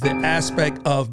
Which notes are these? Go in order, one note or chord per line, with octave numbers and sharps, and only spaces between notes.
D#1 F2 C3 G#5 D7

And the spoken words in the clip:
the aspect of